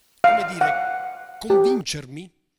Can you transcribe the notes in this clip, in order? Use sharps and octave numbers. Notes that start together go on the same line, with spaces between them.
F5
F#5
G4